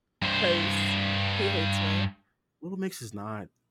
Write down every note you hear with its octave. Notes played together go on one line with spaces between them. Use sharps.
G2 C5